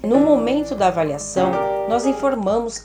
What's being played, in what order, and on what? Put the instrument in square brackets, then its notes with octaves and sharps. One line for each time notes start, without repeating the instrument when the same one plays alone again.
[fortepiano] E3 D4 [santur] D5
[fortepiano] A#2 C#3 [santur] G4
[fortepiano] G4 [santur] A#4 D5
[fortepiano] G#4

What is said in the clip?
no momento da avaliação, nós informamos